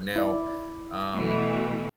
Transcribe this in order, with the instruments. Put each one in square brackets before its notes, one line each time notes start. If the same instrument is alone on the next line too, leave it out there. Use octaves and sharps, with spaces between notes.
[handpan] E4 D5
[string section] B2 E3 A3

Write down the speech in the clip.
Now, um,